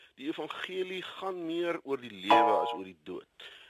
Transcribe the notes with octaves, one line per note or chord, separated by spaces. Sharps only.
A#4 D5 F5 G#5 A5 B5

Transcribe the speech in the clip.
die evangelie gaan meer oor die lewe as oor die dood.